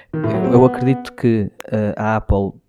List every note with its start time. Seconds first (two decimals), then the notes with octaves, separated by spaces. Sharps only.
0.14 D#3
0.24 A2
0.34 F#3
0.44 C4
0.54 B3